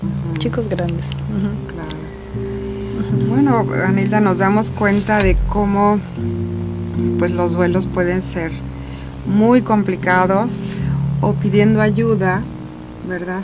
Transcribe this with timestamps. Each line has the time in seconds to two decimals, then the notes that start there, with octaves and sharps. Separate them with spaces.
0.02 D#2 C#3 G3
0.79 D#2 C#3 G3
1.56 C2 A#2 G#3 C4 G4
2.33 C2 A#2 G#3 C4 G4
3.10 C3 G3 A#3 C#4 G4
3.87 C3 G3 A#3 C#4 G4
4.64 F2 C3 F3
5.41 F2 C3 F3
6.17 G1 G2 F3 A#3 F4
6.94 G1 G2 F3 A#3 F4
7.71 C2 C3 G3 C#4
8.48 C2 C3 G3 C#4
9.25 C3 F3 G#3 C4 G4
10.02 C3 F3 G#3 C4 G4
10.79 C#2 C#3 F3
11.55 C#2 C#3 F3
12.32 A#2 G3 A#3 D#4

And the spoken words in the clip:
chicos grandes. Claro. Bueno, Anilda, nos damos cuenta de cómo pues los duelos pueden ser muy complicados o pidiendo ayuda, ¿verdad?